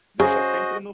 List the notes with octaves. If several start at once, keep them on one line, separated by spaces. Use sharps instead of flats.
C#3 F#4 G#4 C5 D#5